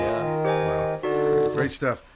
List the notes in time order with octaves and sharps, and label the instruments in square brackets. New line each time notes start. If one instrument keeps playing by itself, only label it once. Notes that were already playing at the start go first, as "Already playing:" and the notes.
Already playing: [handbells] F4 A#4 D#5 G#5
[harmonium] D#3
[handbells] G4 C5 D#5 G#5
[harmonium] D3 [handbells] D#4 F#4 A4 D5
[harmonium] D3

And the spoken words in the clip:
yeah, Wow. crazy. Great stuff.